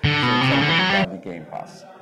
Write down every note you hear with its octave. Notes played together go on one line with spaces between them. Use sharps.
D3
B2
C3
C#3
D3
E3
F#3
G3